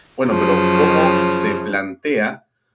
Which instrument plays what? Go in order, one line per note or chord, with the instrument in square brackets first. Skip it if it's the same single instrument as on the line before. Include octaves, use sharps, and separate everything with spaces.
[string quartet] F#2 C#3 F3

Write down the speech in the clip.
bueno, pero ¿cómo se plantea